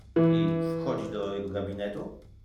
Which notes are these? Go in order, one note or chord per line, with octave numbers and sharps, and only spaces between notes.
E3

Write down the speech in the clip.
i wchodzi do jego gabinetu.